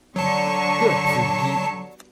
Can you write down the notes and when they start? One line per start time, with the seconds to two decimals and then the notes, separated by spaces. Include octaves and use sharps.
0.16 D3 F#3 A5 C#6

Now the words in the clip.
では次、